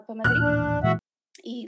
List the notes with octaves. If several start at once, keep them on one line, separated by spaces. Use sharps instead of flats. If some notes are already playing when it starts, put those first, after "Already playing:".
D#1 A1 A#2 F6 F#6
D4
A#2 E3 G#3 F#4 E5 F#5